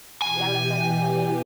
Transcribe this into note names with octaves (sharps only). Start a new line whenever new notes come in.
B2 E3 G4 G#5